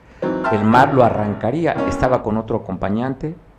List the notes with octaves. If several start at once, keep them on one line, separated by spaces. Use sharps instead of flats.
G#2 E3 F#3 C4
E5 G5 A5 C6 F6
G#1 C3 D#3 C#4 F4
C2 B2 A#3 C#4 C#5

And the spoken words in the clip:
el mar lo arrancaría. Estaba con otro acompañante,